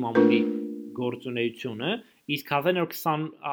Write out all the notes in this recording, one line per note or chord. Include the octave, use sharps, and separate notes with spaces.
A3 A#3 D4 F4 A#4 B4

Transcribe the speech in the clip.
մամուլի գործունեությունը, իսկ 1920